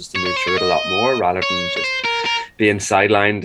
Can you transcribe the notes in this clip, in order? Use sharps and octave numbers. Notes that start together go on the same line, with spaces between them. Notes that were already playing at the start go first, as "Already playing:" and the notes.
C#5
C#5
C5
C#5
D#5
C#5
C#5
C5
A#4
A#4